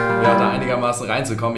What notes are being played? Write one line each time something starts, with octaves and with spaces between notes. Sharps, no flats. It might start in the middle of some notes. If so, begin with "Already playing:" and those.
Already playing: A#2 F4 G4
G3
G3 E4